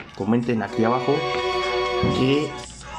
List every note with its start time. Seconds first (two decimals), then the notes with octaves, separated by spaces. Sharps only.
0.72 F#4 B4 D5 C#6